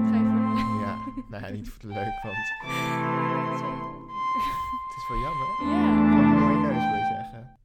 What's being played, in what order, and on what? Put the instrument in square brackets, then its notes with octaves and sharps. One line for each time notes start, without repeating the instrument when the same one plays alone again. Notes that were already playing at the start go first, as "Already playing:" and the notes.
Already playing: [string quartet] A2 A3 C4
C6
G5
A5
C3 E3 A3 D6
C6
C6
C6
E2 E3 A3 D4
C6
G5